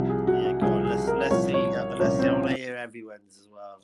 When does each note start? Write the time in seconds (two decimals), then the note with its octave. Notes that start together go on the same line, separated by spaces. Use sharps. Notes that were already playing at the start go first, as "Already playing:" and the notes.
Already playing: C2 C3 F3
0.09 G#4
0.27 F#4
0.45 F#4
0.61 C2 C3 F3 G#4
0.85 G#4
1.07 A#4
1.31 C2 A#2 F3 C#5
1.54 C#5
1.99 C2 A#2 F3 C#4
2.19 C4
2.23 C#4